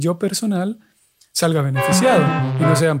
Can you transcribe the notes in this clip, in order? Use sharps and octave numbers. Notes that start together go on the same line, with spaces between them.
D2 G4 C#5
F#3
D3 C4
E3
C3
D2 G#3 E5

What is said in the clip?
yo personal salga beneficiado y no sean